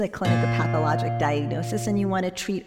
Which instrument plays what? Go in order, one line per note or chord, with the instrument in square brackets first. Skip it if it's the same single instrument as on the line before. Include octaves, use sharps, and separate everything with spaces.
[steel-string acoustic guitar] A#2 F4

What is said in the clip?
a clinicopathologic diagnosis and you want to treat